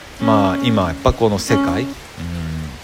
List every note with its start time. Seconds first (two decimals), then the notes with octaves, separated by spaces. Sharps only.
0.20 C#4
1.48 C#4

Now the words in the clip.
まあ今やっぱこの世界、うん